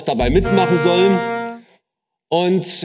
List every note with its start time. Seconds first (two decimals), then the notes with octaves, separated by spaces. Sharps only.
0.21 F#1
0.45 C3 A#3